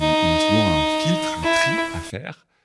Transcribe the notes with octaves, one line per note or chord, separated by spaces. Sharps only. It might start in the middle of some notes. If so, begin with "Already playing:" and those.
Already playing: D#4
E4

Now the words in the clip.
on, a souvent un filtre, un tri à faire